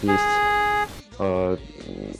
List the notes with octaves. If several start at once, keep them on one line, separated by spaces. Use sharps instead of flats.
G#4